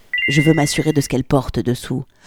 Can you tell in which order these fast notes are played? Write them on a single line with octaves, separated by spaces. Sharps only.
B6 F7 C7